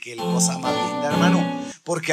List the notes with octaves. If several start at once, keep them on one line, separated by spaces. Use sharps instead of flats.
F3 A3 C4
A2 F#3 B3 D4
A#2 F3 G#3 B3 C#4 D4